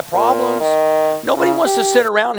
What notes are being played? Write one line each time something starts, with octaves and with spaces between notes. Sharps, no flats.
A#2
D#3
C#3
G4